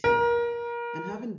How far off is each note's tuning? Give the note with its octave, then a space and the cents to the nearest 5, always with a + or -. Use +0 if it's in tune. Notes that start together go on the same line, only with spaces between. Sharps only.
A#4 +25